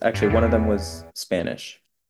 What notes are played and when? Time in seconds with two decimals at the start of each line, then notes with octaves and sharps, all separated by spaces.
0.14 G2
0.22 D3
0.30 E2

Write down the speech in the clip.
Actually, one of them was Spanish